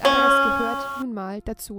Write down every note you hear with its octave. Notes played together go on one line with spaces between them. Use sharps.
C#4